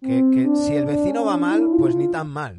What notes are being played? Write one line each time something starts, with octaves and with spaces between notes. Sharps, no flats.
C4
D4
D4
C#4
D4
E4
F4